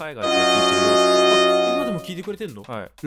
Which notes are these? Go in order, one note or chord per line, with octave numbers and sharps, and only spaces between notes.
F#2 C#4 F4 F#4 D#5